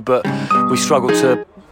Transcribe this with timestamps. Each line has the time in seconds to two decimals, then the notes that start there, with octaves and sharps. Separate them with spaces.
0.25 G#2 C#3 G3
0.51 G2 B2 D#6
1.09 F3 D#4 G#4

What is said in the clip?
but we struggled to